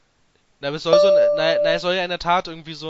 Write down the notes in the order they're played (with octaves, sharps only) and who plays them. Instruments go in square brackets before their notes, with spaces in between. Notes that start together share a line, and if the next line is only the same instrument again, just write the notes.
[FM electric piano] D5